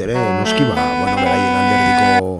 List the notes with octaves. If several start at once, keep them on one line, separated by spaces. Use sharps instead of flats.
F#3
A3
B3
B3
C4
B3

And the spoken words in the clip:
ere, noski, ba, bueno, beraien alderdiko,